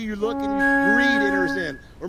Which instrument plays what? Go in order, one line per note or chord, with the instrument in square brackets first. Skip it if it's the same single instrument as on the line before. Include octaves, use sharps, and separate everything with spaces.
[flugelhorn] C#4
[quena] G#6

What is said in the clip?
you look and you, greed enters in. Or